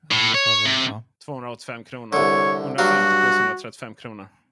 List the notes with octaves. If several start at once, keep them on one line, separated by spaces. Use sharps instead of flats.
A2
C#5
C3
C2 D3 C#5
G2 F#3 F#4 F5